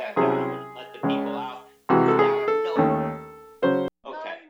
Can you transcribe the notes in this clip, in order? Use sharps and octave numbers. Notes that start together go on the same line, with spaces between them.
C2 C3 F#3 C#4 E4 G#4
C#2 C#3 G#3 C#4
C2 C3 E3 G#3 F#4
A4
G#4
A4
D#2 D#3 A3 C#4
C#3 F#3 C#4 C5